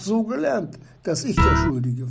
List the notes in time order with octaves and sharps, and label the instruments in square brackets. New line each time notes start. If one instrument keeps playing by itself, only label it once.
[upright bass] D1 D2 [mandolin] E4 A#4 B4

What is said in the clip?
so gelernt, dass ich der Schuldige